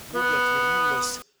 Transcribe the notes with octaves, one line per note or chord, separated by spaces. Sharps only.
B3